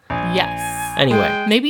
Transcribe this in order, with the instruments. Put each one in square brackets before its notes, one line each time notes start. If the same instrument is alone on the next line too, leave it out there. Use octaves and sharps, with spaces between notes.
[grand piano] A#1 [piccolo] G#5
[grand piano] G#3 [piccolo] G5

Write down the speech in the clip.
Yes. Anyway, Maybe